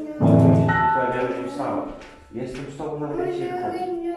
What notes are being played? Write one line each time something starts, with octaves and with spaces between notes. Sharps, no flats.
F2 A2 D3 E3
A5 E6 F#6 A#6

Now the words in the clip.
modliłem się, żeby twoja wiara nie ustała. Jestem z tobą się wychodzi.